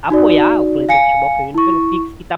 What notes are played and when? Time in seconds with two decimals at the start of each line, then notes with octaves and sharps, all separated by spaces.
0.10 D#4 F#4 D5
0.89 F5 G#5 C#7
1.55 E4 C#6